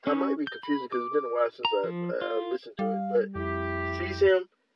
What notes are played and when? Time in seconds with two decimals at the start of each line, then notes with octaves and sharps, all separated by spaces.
0.07 C#4
0.47 G6
0.63 B5
0.92 D6
1.65 A#5
1.84 F3
2.21 F4
2.79 G3 F5
3.35 F2 E4 G4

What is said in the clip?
I might be confusing because it's been a while since I, I listened to it, but he sees him.